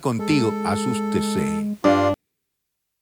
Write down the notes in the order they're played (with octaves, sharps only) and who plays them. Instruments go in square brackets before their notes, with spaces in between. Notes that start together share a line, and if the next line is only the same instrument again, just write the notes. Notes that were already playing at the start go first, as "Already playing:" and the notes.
[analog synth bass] G#3 [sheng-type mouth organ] A4
[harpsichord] G2 [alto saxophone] D4 [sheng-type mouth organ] F4 C6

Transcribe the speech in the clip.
contigo, asústese.